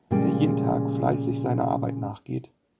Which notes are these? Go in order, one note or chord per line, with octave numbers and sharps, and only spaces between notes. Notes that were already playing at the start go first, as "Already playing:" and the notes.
A#2 C#3 F3 G3 G#3 G5